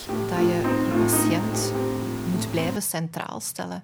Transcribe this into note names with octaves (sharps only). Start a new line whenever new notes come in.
A2 G4
A2 F4
C4 D#4
A2 F4
D#4
A2
D#4
A2
G4
C4 G4
F3
A2
C4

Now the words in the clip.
dat je je patiënt moet blijven centraal stellen.